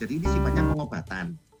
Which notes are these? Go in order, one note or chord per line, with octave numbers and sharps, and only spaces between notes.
C#2 C#3 G3
D#3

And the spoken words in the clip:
Jadi ini sifatnya pengobatan.